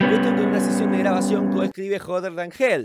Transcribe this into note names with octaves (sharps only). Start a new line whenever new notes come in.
G3 B3 C#4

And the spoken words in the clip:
Cuestión que en una sesión de grabación coescribe Hotter Than